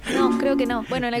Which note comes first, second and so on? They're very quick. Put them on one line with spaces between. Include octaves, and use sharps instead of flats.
F#4 F4 A#3 C#4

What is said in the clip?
No, creo que no. Bueno, en No.